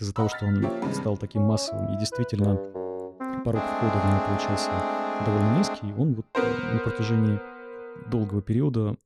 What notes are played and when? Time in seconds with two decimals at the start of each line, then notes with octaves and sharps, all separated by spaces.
0.16 D#5 F#5 A#5 B5 E6
0.32 F6 A6 B6
0.62 F3 A#3 G4 C#5 E5
0.82 G2 C3 D#3 G#3
1.35 C#4
1.67 E4
2.12 B4
2.40 G2
2.74 F#2
3.20 C4
3.54 G#3 A3 C4 D4 G#4
6.35 B3 A#4 C5